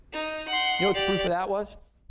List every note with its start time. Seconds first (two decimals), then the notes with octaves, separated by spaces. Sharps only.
0.13 D#4
0.48 F#5 C6
0.94 G4 D5